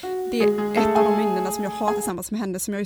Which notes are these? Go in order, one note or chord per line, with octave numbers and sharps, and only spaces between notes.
F#4
G#3 G#4
G#3 G#4
A3 A4
G#4 G#5
G#4 G#5